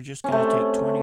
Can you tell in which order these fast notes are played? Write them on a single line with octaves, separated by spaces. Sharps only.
C#4 C3 A3